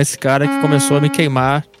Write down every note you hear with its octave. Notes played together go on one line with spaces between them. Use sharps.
C#4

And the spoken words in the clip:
esse cara que começou a me queimar